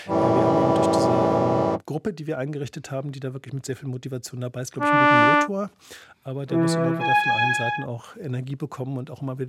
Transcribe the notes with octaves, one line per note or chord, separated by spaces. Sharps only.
F#2 A2 E3 G3
D4
E3
G#5